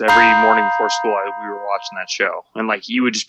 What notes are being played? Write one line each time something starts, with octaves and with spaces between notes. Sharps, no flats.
F5 A#5 B5 D#6 G6 C7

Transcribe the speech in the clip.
Every morning before school, I, we were watching that show, and like you would just